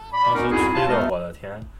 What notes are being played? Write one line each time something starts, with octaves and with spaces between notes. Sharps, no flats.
D5 B5
B3 C#4 D#4 F#4 A#4
C2 F2 G#2 E4 F#4 G#4
F4 C#5 A5
G#3 A3 B3 D#4 A#4 D#5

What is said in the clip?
当时吹的我的天，